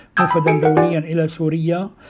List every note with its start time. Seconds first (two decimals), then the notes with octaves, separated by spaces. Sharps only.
0.17 G5 A5 D#6 E6 G6 G#6
0.31 B5
0.46 F#4 G#4 A4 G#5 C#7 D7
0.63 A#4 F#5
0.77 D#4 F4 G4 D5 F#5 G#5